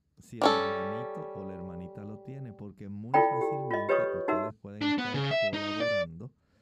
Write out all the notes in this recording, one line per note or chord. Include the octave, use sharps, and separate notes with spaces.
G3 C#4 A4
E4 F4 A4 D5 G5 B5
G4
F4 D#5
G4 B4 C#5 D#5 C#6 D#6
D#4 F#4 A#4 E5
D4
B3
C#3
E5
D#4
D5